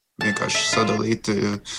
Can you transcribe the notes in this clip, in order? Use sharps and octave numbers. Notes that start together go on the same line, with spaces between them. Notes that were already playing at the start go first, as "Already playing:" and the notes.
A5
E5
F4